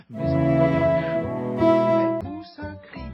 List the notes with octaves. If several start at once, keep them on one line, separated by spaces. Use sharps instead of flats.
D#2 C#3 E3 E4
B2 G#3
E4